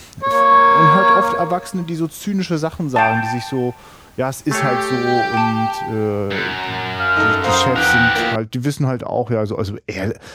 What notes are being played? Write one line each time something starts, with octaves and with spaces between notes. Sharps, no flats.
A#3 C#5
G5 A5
A3 G4 G#4 C#5
G5 A5
F#2
F5
D#4 A4
C5 F5 A#5 D#6
E2 G4 A#4 F#5
A#3 F4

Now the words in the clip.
man hört oft Erwachsene, die so zynische Sachen sagen, die sich so, ja, es ist halt so und äh, die, die Chefs sind halt, die wissen halt auch, ja, also, also, ehr,